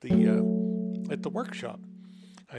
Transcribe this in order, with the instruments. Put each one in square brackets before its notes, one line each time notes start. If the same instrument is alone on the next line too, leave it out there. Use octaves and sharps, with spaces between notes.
[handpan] F#3 A3